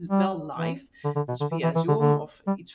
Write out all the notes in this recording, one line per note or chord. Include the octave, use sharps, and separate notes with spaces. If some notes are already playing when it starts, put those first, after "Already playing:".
G3
E3
D3
D3
B2
D3
E3
E3
E3
D3
D3
G3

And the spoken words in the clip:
wel live. Dus via Zoom of iets